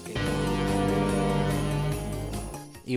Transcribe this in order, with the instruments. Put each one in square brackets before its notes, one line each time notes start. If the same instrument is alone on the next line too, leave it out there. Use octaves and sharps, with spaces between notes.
[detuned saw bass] G#1 [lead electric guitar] D3 [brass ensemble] G3 A#3 B4